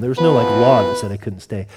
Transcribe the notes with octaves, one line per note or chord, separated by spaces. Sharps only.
E3 F3 B3 B4